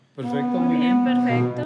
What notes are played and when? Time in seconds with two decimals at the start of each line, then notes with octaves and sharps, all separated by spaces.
0.24 B3
1.30 B2